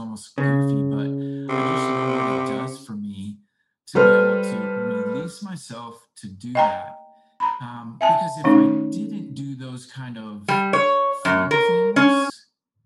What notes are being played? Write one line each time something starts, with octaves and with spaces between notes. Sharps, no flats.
C#3
C3
G3 A4 B4 C5 F6
D#5 G5 A#5
A#5 B5
E5 G#5 A5
D#3 A3 C#4 D#4
G3
C#5
F#2
A#4
C#4